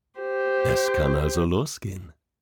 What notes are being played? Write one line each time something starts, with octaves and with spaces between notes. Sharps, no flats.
G4 C5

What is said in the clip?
Es kann also losgehen.